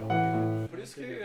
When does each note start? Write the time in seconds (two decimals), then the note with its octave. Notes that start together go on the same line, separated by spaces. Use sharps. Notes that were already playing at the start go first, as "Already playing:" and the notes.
Already playing: A2
0.10 E3 F#5
0.33 A2